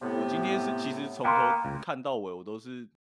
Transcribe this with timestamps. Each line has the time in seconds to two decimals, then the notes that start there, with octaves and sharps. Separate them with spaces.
0.01 A2 C3 B3
1.25 A#3 B3 G5 A#5 C6
1.65 C#2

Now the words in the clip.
我今天是其实从头看到尾，我都是